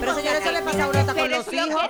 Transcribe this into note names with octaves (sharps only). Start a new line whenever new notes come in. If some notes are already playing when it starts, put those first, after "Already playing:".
Already playing: G4
G2 G3
G#2 G#3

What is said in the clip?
Pero o sea, señores, eso le pasa a uno hasta con los es lo hijos.